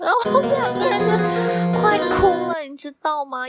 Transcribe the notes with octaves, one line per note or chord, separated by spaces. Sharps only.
B2 G#3
A#3
B2
B3
B2
F4
F3 G#4
F#4
G#4
F3
A#4
F3
B2 A#4
D#4
B2 F4
F#4
B2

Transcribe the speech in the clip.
然后我们两个人就快哭了，你知道吗？